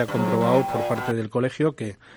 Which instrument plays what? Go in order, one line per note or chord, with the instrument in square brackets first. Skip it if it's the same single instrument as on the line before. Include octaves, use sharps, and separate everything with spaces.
[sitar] G2
[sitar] G#2 [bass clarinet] F#3
[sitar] A2
A#2
B2